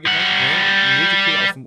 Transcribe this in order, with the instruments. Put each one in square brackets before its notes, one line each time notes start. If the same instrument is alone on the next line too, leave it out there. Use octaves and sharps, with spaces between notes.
[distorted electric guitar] G3 F#5